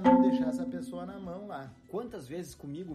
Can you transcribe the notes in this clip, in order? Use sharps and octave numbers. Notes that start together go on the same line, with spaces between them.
B3 C4 C5 A5